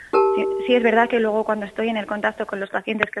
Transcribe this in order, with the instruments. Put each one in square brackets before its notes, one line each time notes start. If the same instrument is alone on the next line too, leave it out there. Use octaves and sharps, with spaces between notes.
[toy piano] G4 A#4 A5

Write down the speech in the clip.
Sí, sí es verdad que luego cuando estoy en el contacto con los pacientes, que